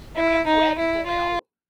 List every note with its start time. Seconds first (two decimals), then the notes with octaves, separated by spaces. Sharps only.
0.17 E4
0.47 D#4
0.79 E4
1.08 F4